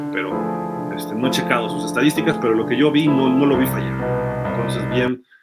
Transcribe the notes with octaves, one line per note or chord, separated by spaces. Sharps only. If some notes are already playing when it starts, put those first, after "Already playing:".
Already playing: D3
F3 A3 E4 G#4
D3
F3 A3 E4 G#4
D3
F3 A3 E4 G#4
D3
F3 A3 E4 G#4
C2
B2 B3
C2
B2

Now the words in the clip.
pero este, no he checado sus estadísticas, pero lo que yo vi no, no lo vi fallar. Entonces, bien,